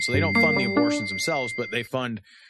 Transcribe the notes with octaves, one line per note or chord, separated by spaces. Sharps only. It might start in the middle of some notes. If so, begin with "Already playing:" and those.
Already playing: C7
G2
A#3 C7
G3
D4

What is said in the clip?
So they don't fund the abortions themselves, but they fund